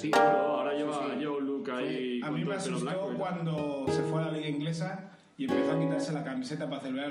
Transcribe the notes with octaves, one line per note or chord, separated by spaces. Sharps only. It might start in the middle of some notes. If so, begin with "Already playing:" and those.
G3 A#3
D#5
D#3 E4 G#4
C#4 D4 E4 F#4 G#4 B4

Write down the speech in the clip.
tío. Seguro, ahora lleva, Sí, sí. lleva un look ahí. A mí me asustó blanco, ¿eh? cuando se fue a la liga inglesa y empezó a quitarse la camiseta para celebrar